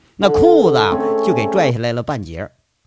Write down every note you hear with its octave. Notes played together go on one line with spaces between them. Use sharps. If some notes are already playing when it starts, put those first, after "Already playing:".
D3
A3 C4 C#4 G#4